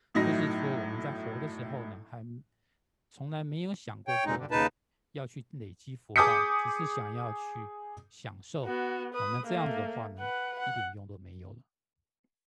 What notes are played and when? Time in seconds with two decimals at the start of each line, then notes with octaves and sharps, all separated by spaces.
0.14 G1 A2 F#3 D#4 A#6
4.08 C#5 G5
4.25 F2 A#2 G#3 D#4
4.37 G2 D3
4.51 D#2 C#3 D#4 B4 A5
6.16 G#4 D6 D#6 G6 B6 C#7
8.64 B3 F#4
9.14 B4 D#6
9.46 A3 A#3
10.19 B4 F#5
10.59 F#5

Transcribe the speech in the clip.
就是说，我们在活的时候呢，还从来没有想过说我要。要去累积福报，只是想要去享受哦，那这样子的话呢，一点用都没有了。